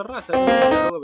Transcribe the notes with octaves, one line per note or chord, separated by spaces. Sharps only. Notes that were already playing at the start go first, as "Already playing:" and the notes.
C4
A#3
C4
D#4